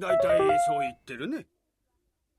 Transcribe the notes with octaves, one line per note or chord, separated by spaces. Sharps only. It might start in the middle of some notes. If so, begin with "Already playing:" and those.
E5
C#5
D#5
G4
F5